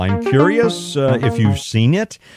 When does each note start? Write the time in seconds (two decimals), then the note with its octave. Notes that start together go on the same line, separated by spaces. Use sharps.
0.09 A#3
0.26 G4
0.39 D4
0.63 F3
1.08 A#2
1.23 A#3
1.45 C#3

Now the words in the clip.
I'm curious uh, if you've seen it,